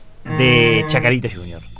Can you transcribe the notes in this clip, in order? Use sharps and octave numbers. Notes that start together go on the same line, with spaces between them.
D#3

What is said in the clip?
de Chacarita Junior.